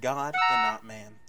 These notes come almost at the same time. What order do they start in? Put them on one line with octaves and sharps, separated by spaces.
F#5 E6 A#5